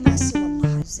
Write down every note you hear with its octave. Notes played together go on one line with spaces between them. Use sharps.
F2 D3 C#4
C4
D4
D3